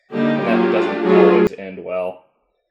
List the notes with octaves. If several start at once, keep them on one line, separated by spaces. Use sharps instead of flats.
D3 G3 A#3 D#4 G4
F#3 A#3 C#4 F4
A3 D4 F4
F#3 A3 D4 F4 G#4